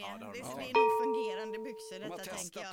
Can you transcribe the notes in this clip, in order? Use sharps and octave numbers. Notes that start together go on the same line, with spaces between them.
A4 A#5